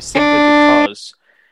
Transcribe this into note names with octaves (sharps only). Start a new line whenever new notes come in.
D4